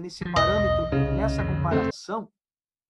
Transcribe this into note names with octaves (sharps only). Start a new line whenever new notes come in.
E3 F3
B1 E2 B2 D#5
C2 C#3
F2 D3 D#3
A3 C4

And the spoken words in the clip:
nesse parâmetro, nessa comparação